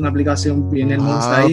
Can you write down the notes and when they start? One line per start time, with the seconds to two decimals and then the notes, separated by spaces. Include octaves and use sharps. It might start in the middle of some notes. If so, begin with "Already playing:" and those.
0.02 F#2
0.82 A2
1.02 C#3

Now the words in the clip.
una aplicación bien hermosa ah, ahí.